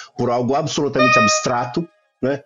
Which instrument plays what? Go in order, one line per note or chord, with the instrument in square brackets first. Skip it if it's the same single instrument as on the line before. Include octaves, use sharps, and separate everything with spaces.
[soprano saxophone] D#5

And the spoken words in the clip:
por algo absolutamente abstrato, né?